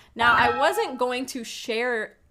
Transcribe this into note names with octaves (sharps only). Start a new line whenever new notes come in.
A5
G6
E6
A#6
G#5